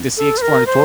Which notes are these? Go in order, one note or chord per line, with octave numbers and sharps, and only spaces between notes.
A4
C5
A#4
C5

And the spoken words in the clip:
mm. the CX400 Tour